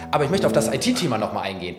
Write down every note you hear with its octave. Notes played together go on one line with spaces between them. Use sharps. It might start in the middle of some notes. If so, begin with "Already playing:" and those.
Already playing: E2
E2 A2
E3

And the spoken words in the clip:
Aber ich möchte auf das IT-Thema nochmal eingehen.